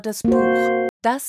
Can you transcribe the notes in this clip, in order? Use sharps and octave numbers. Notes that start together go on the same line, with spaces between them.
A#3 F#4 C5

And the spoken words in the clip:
das Buch. Das